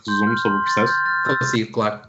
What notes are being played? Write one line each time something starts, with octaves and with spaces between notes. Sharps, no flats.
C6 G6
F6
C6
C6 A6
F6 G6
F6 A6
E6 A6